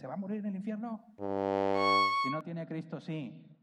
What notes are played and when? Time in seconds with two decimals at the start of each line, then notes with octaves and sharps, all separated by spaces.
1.20 G2
1.77 C#6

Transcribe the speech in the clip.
¿Se va a morir en el infierno? Si no tiene a Cristo, sí.